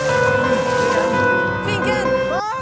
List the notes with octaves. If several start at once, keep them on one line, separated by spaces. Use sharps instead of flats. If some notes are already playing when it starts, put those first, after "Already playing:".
Already playing: D2 D3 C4 C5 D5
E1 B4
E1 C5
E3 C5
B3
B4
G2
C5
E4
B2 B4
F#3
C2
C2
B2 C5
G3
C5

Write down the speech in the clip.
lunte igjen. Finken! Hva?